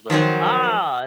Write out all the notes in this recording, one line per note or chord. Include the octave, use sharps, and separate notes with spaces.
D#3 F3 F#3 C4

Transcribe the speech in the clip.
Bunny آه